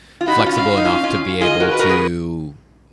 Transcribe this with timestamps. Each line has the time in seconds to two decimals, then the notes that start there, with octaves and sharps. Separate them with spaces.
0.21 F4
0.27 D#4 F#4 B5
0.46 C#4 F4
0.55 F5
0.77 D#4
0.85 C#4 F4
1.03 C#4 F4
1.41 F4 G#4 D#5
1.60 F#4 A#4
1.70 B4
1.79 F#4 A#4
1.89 G#4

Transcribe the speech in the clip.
flexible enough to be able to